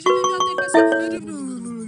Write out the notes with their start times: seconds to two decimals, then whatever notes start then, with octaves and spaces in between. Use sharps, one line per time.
0.06 F#4 B4 C#6
0.24 C#6
0.40 C#6
0.58 C#5
0.74 E4 A4 C#5 E5
0.92 C#5